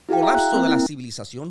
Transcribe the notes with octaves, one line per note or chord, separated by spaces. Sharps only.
E4 F#4 G#4 F5 G5
E5 G5 A#5
F#6
A#3 C4 A#4
E4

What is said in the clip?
colapso de la civilización